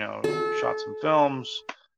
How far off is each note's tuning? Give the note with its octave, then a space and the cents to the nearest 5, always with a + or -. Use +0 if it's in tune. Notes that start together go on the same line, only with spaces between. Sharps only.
A4 -30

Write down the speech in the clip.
know, shot some films